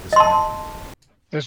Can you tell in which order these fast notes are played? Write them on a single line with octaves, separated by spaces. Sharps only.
D#5 C6 A5